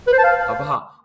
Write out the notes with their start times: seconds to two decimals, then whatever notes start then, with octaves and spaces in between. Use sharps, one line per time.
0.08 B4
0.13 C5
0.18 A5
0.24 F5